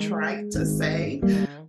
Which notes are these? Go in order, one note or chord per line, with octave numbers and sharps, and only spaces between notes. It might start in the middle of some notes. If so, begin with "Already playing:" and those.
Already playing: G#3
G#1 G#2
G3 A#3